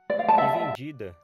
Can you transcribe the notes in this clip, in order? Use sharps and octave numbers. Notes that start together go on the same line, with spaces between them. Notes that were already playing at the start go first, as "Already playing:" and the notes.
D5
F5
A5
E5